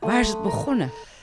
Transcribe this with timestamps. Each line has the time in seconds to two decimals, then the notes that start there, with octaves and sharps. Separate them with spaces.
0.02 A3 F#5 C6 D#6
0.48 A#4